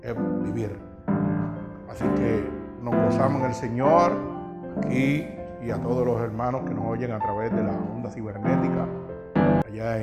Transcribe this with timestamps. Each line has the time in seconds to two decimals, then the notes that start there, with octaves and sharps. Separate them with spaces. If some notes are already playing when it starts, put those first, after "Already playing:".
0.16 G2 F3 B3 D4
1.08 A1 G2 D3
2.00 D2 D3 G3
2.92 A2 F3 B3 E4
3.83 C3 G3 D4 G4 D5
4.76 G1 G2 D3 A3
5.67 E1 E2 C3
6.59 D3 F3 C4
7.51 G2 F3 A3
8.43 F1 F2 C3 F3 C4
9.35 G1 G2 E3 B3 D4